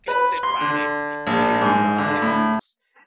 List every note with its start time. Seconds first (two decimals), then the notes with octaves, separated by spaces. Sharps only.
0.08 B4
0.43 C6
0.61 D3
1.27 A#1
1.61 G#2
1.98 D3
2.22 A2